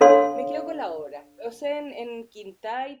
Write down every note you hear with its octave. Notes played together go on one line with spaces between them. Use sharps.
D4 A4 C#5 F5 C6